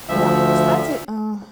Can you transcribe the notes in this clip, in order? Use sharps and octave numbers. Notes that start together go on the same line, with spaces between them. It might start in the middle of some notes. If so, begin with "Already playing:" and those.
D2 F3 E5